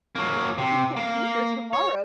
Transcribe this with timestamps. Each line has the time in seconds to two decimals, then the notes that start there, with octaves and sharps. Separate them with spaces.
0.15 F#3 A#3
0.58 C3
0.97 A#3 F5
1.73 C#5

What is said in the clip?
What do you mean you can't be here tomorrow?